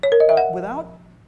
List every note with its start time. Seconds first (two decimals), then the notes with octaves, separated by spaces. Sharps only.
0.03 C#5
0.12 A#4
0.20 D#5
0.29 E5
0.37 F#5